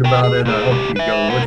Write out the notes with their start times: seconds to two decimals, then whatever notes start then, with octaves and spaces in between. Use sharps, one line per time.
0.04 A#4 G5
0.24 G#4
0.45 A#2 G#4
0.70 C#2 G4
0.96 B4 E5
1.30 A#4 F#5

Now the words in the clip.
about it. I hope you go look